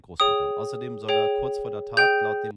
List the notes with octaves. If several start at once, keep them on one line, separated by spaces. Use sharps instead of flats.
G#4 C#5 G5 D#6
G#4 C#5 G5
G#4 C#5 G5 G6